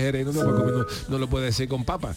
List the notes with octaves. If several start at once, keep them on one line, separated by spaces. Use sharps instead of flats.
A2 G#3 G#4 B4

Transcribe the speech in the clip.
Jerez, no, te lo puedes comer, no, no lo puedes hacer con papas.